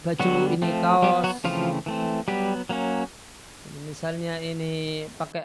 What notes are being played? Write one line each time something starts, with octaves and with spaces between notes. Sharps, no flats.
D3 F#3 G3 B3 F#4
F3 A3 C4
F#3 G3 B3 G4
F#3 F#4
C#3 E3 F3 A3 C4 F4
E3 A3 C4
F#3 G3 B3 G4
F#3 A#3 C#4